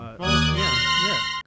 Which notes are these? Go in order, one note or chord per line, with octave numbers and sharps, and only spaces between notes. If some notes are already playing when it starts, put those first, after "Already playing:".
D#2 D5 D#6 F#6 G#6
C6 F6 F#6 A#6